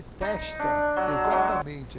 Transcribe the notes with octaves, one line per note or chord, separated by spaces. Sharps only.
D#4
D4
F#3
G#3
F#3